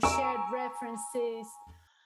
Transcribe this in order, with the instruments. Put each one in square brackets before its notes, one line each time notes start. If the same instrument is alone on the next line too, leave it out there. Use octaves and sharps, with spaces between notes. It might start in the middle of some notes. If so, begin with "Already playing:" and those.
[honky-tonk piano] G#5 A#5 C#6 E6 D7 E7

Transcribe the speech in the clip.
shared references.